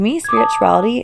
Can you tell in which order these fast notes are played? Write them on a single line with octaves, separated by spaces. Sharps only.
G#6 D6 D#6 A5